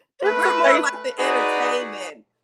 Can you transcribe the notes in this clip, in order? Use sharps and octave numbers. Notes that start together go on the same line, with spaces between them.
A3 A#4 B4
D#4 F#4 G#4 B4 D5